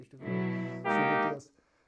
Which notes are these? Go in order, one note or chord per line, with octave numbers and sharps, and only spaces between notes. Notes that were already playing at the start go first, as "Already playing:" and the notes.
B2 F#3 E4
G#3 A#3 D#4 G4